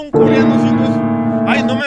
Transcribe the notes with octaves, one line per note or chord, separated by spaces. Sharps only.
A#2 D3 F3 A#3 D#4 A4
A2
A2
A#2
A2
A#2
A2
A#2